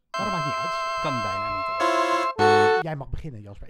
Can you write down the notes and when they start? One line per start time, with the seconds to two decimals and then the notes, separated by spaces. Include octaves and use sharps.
0.14 E5 C6 G6
1.80 E4 F4 C5 C#5
2.38 G#2 F#4 A4 C#7